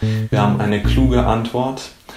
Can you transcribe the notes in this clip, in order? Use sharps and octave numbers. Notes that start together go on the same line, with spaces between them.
A2
C3
A#1